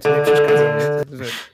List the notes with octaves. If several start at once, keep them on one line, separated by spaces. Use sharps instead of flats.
D3
D3
D3